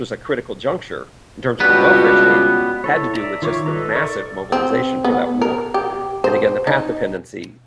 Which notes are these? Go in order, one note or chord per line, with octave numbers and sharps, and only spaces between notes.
C#2 G2 B2 B3 F#4 G4 B4
E4 A4 C#5
D5 E5 A#5
D#3 F4 C#5 C#6 D6
D#4 A4 B4 E5 A#5
A4 A#4 D5 C#6
D5
C4
B3
A#4
G4
C5
D#4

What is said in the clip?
was a critical juncture in terms of a welfare state had to do with just the massive mobilization for that war. And again, the path dependency